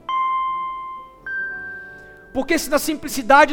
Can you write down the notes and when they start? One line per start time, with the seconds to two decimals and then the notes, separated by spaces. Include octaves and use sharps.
0.09 C6
1.26 G6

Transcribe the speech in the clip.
Porque se na simplicidade